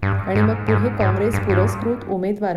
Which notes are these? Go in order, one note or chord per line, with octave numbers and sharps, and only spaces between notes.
G2
G#2
G#2
G#2
G2
G2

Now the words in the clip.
आणि मग पुढे काँग्रेस पुरस्कृत उमेदवार